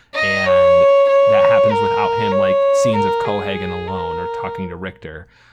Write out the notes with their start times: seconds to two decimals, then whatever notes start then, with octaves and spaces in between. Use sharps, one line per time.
0.15 D#5
0.46 C#5
1.09 C#5
1.71 A#4
2.32 C#5
2.94 A#4
3.25 G#4
3.88 A#4